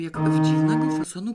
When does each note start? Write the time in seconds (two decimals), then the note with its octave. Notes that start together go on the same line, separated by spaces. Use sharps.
0.15 D#3